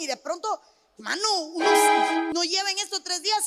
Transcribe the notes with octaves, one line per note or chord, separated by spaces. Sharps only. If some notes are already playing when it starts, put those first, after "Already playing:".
D#4 E4 G#4 G5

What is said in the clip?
Y de pronto, mano, unos no lleven esto tres días.